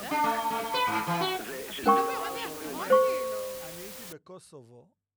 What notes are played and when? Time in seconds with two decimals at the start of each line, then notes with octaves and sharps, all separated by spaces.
0.11 D4
0.24 A3
0.50 A3
0.74 B4
0.87 G#2
1.07 E3
1.21 F#4
1.86 C#4 A#4 G5 C#6
2.90 C5 C#6